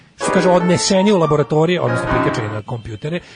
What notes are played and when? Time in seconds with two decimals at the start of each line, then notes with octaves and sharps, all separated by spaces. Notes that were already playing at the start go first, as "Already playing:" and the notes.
0.21 D4 D#4 G4 G#4 B4 C#5
0.60 A4
0.95 A#5
1.23 D6
1.86 F#2 F3 C#4 D#5 G#5 F6
2.06 C2 F#2 C3 F3 D#4 F#6